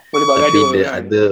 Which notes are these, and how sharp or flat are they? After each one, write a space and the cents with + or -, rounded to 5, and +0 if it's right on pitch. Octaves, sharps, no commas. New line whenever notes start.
C#6 +35